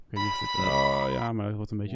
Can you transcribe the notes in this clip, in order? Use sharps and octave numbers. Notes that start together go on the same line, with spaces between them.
B5